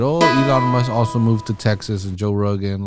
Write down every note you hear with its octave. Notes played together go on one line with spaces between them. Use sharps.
E4 B4 D#5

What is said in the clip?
Oh, Elon Musk also moved to Texas and Joe Rogan.